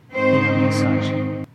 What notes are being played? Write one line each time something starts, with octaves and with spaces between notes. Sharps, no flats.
G#2 D#3 C4 D#4 C5